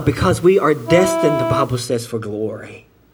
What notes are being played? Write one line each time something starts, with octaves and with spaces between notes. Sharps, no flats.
E4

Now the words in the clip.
Because we are destined, the Bible says, for glory.